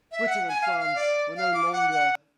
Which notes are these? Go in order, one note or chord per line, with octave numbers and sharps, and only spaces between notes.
E5
F#5
G#5
F5
F5
D5
F5
D6
F#5
F#5